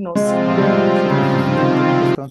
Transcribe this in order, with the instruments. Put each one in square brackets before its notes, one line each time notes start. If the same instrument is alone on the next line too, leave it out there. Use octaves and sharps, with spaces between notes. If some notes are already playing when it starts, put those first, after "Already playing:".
[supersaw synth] C3 F3 C4 F4 [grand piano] G#3
[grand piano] G3
G#3
C#3
D#3